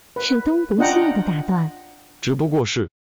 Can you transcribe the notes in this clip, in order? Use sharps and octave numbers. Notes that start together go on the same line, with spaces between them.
B4
D4 F4 D#5 F#5 G5 A#5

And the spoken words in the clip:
史东不屑的打断：“只不过是